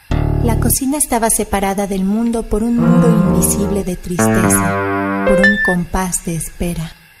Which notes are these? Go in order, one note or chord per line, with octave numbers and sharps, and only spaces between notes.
D1
E3 F3
D#2
A2
G2
C5
A6